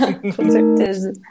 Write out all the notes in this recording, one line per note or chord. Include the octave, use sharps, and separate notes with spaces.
A3 D#4 A#4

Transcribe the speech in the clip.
com certeza.